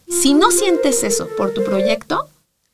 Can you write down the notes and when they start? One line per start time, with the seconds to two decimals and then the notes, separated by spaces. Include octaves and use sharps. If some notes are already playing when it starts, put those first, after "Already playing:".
0.08 F4
0.24 F4
0.35 G4
0.41 F4
0.58 C5
0.75 A#4
0.92 A#4
1.08 A4
1.25 A4
1.42 A#4
1.58 C5
1.75 D5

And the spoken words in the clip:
Si no sientes eso por tu proyecto,